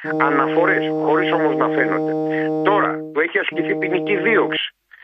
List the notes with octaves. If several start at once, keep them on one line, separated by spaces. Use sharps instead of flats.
D#3
D#3